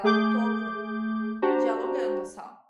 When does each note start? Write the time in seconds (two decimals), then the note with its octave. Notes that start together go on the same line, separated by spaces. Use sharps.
0.04 A3 G#4 D6 G6
1.42 D4 F#4 G4 C5 A#5